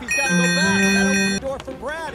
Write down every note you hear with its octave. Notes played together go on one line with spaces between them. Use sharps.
A#6 D#7
F3 G6
A#6 D#7
G3 G6
A#6 D#7
G6
A#6 D#7